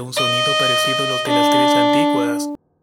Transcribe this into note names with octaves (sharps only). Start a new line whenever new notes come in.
D#5
D4